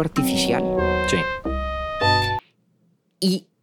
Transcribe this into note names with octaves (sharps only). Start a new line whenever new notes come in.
B2 D#3 F#3 C4
D#2 C5
C2 D#5
G2 B2 A5